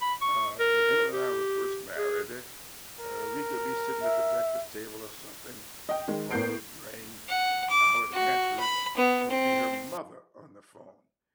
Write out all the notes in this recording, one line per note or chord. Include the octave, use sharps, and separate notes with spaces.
B5
C#6
A#4
G4
G#4
A#4
E5
D#5 G5
D#3 G#3
A2 A#3 B3 G6 C7 D7
F#5
D6
F#4
B5
B3
C4